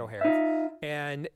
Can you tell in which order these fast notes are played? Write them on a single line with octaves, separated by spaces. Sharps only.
E5 D#4 F4